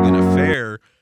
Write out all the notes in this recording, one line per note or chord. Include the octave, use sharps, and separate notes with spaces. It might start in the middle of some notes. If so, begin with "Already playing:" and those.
Already playing: F#2 F#3 A#3